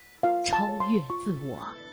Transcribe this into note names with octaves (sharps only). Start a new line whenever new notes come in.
F4 F5
A5
A4 C#5
C6
F4 C#6